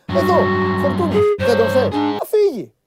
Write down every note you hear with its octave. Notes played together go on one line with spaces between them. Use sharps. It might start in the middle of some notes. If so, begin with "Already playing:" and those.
G2 F#3 F#4
G#4
G2 C5 C#5
D4 D#4 G#4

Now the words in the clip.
Εδώ, Φορτούνης, δεν τον θες. Αφήγει.